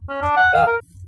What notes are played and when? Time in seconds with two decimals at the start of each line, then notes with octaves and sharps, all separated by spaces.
0.09 C#4
0.22 D4
0.36 F#5
0.54 F5
0.67 A#4